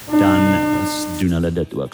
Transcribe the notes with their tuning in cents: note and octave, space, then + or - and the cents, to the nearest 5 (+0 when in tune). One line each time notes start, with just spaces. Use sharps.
D4 +45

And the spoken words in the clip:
dan doen hulle dit ook.